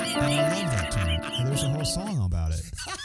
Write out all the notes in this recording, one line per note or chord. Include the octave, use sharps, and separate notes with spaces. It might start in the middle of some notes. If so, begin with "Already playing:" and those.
Already playing: A2 F3 A#3 C#4 E4 F4 E5 F5
D4 D5
E4 E5
F3 C#4 E4